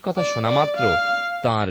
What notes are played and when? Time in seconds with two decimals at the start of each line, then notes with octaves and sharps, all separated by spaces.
0.18 D5
0.48 D5
0.77 F5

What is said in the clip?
কথা শোনা মাত্র তাঁর